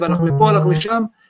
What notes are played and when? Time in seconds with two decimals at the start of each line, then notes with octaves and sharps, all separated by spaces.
0.08 F3
0.19 E3
0.30 C#3
0.40 D#3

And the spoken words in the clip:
הלך לפה, הלך לשם,